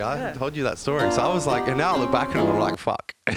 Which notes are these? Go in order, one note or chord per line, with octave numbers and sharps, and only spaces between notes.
D4 F4 F5 A#5
B3 G4 D#5 A#5
C4 C#4 G5 C6
E3 G#3 A#3 F4